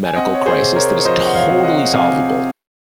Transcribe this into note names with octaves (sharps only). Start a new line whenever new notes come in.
G#5
C4 D#5 F#5
C#5
G#4 C5
C3
A#4 C#5
C#5
F3 C5 D#5
F#5
C#5 F5
C3
D#5 F#5
C3 F5 G#5